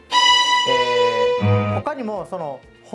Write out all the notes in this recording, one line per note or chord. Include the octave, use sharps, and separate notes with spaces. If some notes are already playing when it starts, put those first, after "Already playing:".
B5
B4
G#2